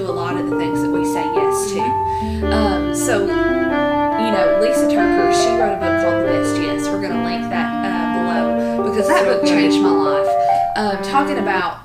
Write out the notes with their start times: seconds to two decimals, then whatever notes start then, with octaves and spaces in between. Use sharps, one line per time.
0.09 G4
0.31 D4
0.52 A#4
0.73 D4
0.94 A#4
1.15 A5
1.36 G4
1.58 G4
1.79 A5
2.00 G4
2.21 A3
2.43 D4 G4
2.64 D5
2.85 F4
3.06 F4
3.27 E4 F4
3.49 C4
3.70 D4 A5
3.92 A5
4.12 E4 D5
4.33 D5
4.55 D5
4.76 D4
4.97 F4 F5
5.18 G4
5.40 E5
5.60 G5
5.81 E4 E5
6.03 C5
6.24 D4 G4
6.45 A#4
6.67 G4
6.88 A5
7.09 A#3 G4
7.31 F5
7.51 A#3 F5
7.73 D4
7.94 A5
8.15 G4
8.36 D5
8.58 A#4
8.79 G4
9.00 D5
9.22 G4
9.43 D4
9.63 G4
9.85 G4
10.06 D5
10.27 F5
10.49 G5
10.70 G5
10.91 G3 G5
11.12 D4
11.33 F4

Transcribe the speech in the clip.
a lot of the things that we say yes to. Um, so, you know, Lisa TerKeurst, she wrote a book called The Best Yes. We're going to link that uh, below because that So book good. changed my life. Um, talking about